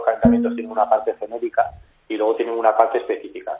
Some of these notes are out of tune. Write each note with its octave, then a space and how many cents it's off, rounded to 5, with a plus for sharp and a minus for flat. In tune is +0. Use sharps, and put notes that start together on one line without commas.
A#3 +35